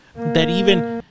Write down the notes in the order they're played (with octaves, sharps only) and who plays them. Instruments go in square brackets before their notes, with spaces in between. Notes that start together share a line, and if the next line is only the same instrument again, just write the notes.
[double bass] A#3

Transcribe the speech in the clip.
That even